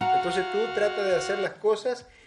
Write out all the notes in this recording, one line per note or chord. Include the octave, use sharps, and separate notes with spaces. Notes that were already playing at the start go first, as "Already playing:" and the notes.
F#4 F5 F#5 A#5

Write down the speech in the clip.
Entonces tú trata de hacer las cosas